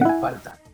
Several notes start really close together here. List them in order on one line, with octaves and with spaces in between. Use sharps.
F#5 E4 G#5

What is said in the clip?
en falta.